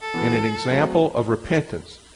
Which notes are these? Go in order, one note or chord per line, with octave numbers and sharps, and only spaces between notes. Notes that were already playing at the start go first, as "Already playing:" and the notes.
Already playing: A4
E3 B3 F#4 B4
F#3 A3 C4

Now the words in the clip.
in an example of repentance